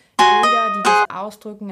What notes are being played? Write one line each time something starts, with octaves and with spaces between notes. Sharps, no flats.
F#4 G#5 C6
D#5
G#4 C5 F#5